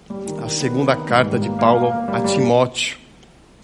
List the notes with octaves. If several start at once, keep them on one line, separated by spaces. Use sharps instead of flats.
G3
D#3
D#3
B3
B3
D#3
G#2
G3
A#3
A#3
A#3
A#3
G3
G3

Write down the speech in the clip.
a segunda carta de Paulo a Timóteo.